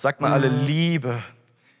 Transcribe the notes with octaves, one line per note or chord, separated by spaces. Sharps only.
D3